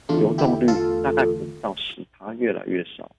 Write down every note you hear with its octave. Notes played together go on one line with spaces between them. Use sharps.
E2 D3 A3 D4 F4
E4 G4
F4 A4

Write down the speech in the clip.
流动率大概不到十，它越来越少。